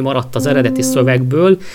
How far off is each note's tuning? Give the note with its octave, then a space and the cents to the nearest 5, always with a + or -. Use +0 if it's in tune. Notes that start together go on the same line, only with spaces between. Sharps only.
C4 -10